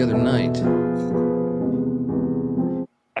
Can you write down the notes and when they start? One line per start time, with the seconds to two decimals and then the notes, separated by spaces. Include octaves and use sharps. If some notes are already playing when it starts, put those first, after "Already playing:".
Already playing: E2 B2 B3 E4 A4
0.12 E2 B2 B3 E4 A4
0.62 F3 B3 F4 G#4 B4
1.11 F3 B3 F4 G#4 B4
1.59 E2 C3 G#3 B3
2.08 E2 C3 G#3 B3
2.57 F3 G#3 C4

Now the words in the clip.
other night. I